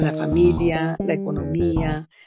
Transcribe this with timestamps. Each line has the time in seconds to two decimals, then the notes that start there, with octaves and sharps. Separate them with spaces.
0.02 D#3
0.32 D#2
0.44 D#2
0.57 E1
0.75 E3
1.00 G3
1.38 E2
1.59 F2
1.76 F1